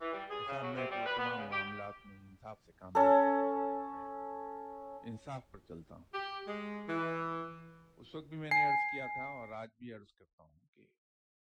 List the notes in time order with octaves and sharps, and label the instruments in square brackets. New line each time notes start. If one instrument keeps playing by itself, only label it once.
[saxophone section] E3
G3
G#4
C#3
F#3
C3
G3
B4
B3
C#3
G4
[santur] C#4 A4
[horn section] G4
G#3
E3
[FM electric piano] G#5 [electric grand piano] C7